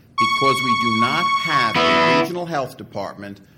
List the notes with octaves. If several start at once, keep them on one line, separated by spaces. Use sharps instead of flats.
C#6
B3 E4